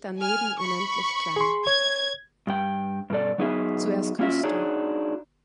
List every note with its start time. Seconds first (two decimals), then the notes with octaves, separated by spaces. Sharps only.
0.19 G#5 F6
0.58 B5 C#6
1.36 G#4 C6
1.67 C#5 G#6
2.47 G2 G5
3.10 G2 B2 A4 D5
3.38 F#3 B3 D#4 F#4 G#4 E5
4.19 A#3 C#4 F4 F#4 E5
4.43 D4 D#4 F#4 G#4 C#5